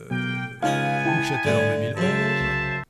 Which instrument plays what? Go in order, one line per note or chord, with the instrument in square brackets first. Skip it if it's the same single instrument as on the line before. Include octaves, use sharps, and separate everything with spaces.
[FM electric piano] B2 F#3 [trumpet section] A#3 G5
[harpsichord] C#2 C#4 D#6 [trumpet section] B3 G#5 [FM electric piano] D#4 F5
[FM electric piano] E4 G5 A5
[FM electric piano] G#2 G3 G#6 [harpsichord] D3 A3
[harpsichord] F#2 C#3 [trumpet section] C5 E5 A5
[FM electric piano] C2